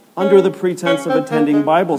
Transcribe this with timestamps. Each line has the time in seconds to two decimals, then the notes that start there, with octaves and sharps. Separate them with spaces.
0.20 C#4
0.86 C#4
1.09 C4
1.31 A#3
1.53 G#3